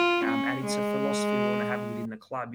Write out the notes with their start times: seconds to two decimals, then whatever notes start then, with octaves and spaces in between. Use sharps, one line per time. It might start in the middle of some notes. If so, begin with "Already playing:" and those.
Already playing: F4
0.24 C#4
0.66 G#3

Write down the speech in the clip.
Um, and it's a philosophy we want to have within the club.